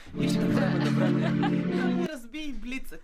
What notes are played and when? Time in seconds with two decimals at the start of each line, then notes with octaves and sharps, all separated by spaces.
0.10 C#3 F3 A3 D4
1.57 F#3 B3 F4